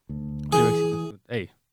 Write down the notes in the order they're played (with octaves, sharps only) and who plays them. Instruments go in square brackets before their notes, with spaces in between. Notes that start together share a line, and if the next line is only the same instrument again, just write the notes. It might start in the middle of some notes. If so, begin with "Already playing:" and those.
[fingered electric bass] D2
[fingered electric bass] E3 [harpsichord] G#4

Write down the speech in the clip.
oli Mexican shoot, ei,